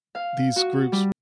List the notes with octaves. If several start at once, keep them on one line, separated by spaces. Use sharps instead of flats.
F5
F#4
G3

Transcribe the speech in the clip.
these groups